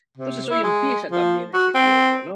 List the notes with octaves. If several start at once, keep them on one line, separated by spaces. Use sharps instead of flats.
C3
E4
G#3
F3
F#4
C4